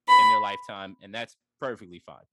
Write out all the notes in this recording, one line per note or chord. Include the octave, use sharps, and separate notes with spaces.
B5